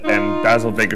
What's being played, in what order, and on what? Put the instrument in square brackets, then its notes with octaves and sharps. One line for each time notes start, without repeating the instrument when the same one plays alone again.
[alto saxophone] D#4 [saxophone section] F4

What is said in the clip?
and Basil Baker